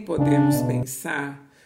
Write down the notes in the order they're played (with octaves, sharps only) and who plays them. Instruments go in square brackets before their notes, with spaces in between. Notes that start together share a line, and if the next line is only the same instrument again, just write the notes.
[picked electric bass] C#3 [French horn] D4
[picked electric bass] C#3
B2